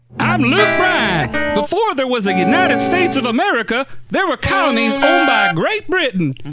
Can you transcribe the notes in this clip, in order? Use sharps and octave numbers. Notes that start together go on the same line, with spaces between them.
F1 B2 A3
G#3 E4 G4
C#2 D#3 A3
D4 D#4
G2 B2 A3 C#4 G4 F#5
C#4
F5 G5